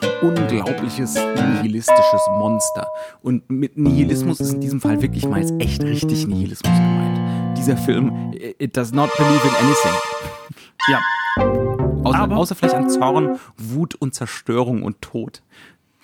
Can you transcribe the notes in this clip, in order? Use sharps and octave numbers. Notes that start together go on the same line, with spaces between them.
D4 B4 C5
F#2 A2
E3 B3
D2
E4 A4 C#5
G#2 D3 D#3
D#5 B5
E2
C3
C#3
D4
A#1
C#3
E3
C#2
D3
D#3
F#2
A#2 F3 B3
A#4 D5 A5 C6 D#6
A#5 C6 F#6 G#6 A6
G1 A#2 G4 C5
D2 C3
C4 F#4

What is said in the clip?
unglaubliches nihilistisches Monster. Und mit Nihilismus ist in diesem Fall wirklich mal jetzt echt richtig Nihilismus gemeint. Dieser Film, it does not believe in anything. Ja, Außer, Aber- außer vielleicht an Zorn, Wut und Zerstörung und Tod.